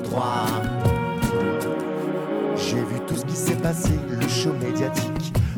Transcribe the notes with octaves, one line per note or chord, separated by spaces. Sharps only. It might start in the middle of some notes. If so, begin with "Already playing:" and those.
Already playing: F#3 A#3 C#4
F#4 F#5
A#3 A#4
D#3 F#3 C#4
G#3 G#4
F#3 C#4 F#4
F#4
D#4